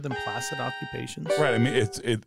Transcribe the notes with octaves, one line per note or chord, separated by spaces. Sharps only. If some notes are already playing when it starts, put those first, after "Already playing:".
G#4 G5 A#5
G4 B4 D5 F#5